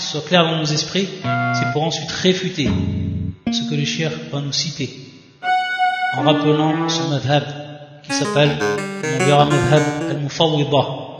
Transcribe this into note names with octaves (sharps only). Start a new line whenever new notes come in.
B2 F5
D#1 F#2 G#3
A#3
F#5
D4
E3
C#4
G#3
D#2
G#2
G3
D#3
F#3
D2
F3
D3
E3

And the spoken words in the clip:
ce soit clair dans nos esprits, c'est pour ensuite réfuter ce que le shir va nous citer, en rappelant ce madhab qui s'appelle, comme on le verra, madhab al-mufawwida,